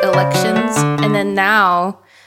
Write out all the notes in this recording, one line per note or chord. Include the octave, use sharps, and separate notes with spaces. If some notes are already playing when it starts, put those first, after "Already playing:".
Already playing: C5 D5
C#3
F#3
A3
D3
D3